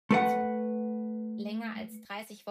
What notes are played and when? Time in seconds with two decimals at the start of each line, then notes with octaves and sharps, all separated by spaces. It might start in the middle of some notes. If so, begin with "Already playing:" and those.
0.11 A3 B4 F#5